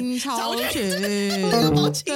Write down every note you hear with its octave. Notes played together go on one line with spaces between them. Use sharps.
G#4
A#3
D#3
D3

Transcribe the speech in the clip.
金超群， 那个包青天。